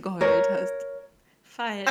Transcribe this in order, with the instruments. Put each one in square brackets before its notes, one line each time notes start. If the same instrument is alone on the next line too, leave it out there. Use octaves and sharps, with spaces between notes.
[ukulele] A#4 C#5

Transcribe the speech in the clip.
geheult hast. Falsch.